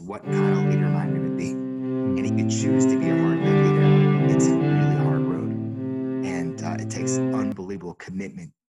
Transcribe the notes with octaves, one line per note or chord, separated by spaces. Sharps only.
D3 G3
D3
C3
C3
A2
C3
C3 E3
D3 G3
D3 G3
C3 E3
D3
C3
A2
C3
A2
C3